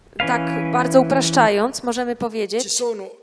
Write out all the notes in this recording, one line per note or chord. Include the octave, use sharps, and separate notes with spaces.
E3 C#4 B4 F5